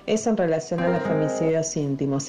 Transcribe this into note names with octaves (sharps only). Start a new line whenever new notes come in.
C4
A#4
C4
G#3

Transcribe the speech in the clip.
Eso en relación a los femicidios íntimos.